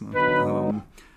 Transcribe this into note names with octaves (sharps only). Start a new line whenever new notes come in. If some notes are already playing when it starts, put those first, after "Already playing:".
D3 F#3 B3 D#4 B4